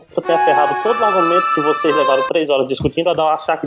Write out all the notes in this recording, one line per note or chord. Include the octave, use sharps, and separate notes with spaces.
F#4 G#5
D5 E6
C5